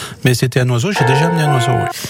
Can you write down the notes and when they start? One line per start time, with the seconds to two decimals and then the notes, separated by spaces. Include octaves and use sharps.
0.96 A#3 C4 A4 F#5 A5
1.45 F4 F#5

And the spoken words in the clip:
Mais c'était un oiseau, j'ai déjà amené un oiseau, oui.